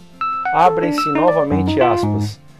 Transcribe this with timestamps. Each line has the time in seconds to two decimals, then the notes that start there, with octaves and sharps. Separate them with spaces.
0.21 E6
0.45 F#5
0.66 A4
0.83 D4
0.98 E6
1.15 D#4
1.28 D5
1.51 F#2
1.68 D#4
1.81 F4
2.03 G#2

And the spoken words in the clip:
Abrem-se novamente aspas,